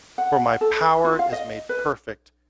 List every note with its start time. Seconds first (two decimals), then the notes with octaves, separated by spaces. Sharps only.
0.18 F#5
0.61 A4
1.04 F4
1.19 F5
1.32 D#5
1.69 B4